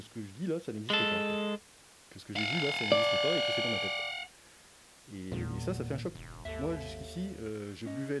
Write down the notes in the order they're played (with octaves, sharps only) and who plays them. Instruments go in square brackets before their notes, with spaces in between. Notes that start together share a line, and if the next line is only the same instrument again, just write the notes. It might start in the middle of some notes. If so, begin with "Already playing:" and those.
[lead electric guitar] G#3 A4
F5 F#5
[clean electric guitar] D5
[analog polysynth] G#1 [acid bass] E2 [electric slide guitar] A#2
[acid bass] E1
[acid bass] D#2 [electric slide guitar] A4 E5
[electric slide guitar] C#4 D#5